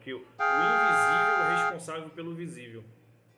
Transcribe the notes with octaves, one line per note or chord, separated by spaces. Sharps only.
G#4 F5 G5